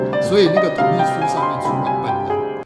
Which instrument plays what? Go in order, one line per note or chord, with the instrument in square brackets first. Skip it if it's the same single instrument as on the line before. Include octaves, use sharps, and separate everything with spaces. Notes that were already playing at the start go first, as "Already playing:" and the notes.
Already playing: [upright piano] D2 C3 G3 C5
D5
D5
D#5
D2 C3 G3 F5
G5
G#5
B5
C6
D2 C3 G3 B5
G#5
G5
G#4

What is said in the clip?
所以那个同意书上面除了本人，